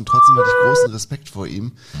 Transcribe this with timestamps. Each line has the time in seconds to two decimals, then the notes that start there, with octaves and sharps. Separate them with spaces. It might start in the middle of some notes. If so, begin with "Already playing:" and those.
0.09 D6
0.37 B4